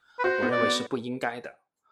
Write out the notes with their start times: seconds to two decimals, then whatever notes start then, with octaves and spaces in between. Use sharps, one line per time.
0.19 B4
0.24 F#4 C5
0.42 B3
0.51 D5
0.60 B3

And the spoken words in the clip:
我认为是不应该的。